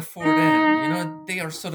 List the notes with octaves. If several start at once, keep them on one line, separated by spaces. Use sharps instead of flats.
D#4